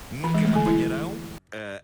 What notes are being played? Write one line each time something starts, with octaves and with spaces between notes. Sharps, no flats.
E3
G#3
A3
D3
E4